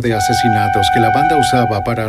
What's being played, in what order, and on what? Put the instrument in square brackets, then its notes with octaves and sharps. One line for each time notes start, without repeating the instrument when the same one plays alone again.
[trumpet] F#5 [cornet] G5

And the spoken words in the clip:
de asesinatos que la banda usaba para